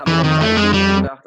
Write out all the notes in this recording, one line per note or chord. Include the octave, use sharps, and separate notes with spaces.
F2 E3
D#3
A3
G#3
G3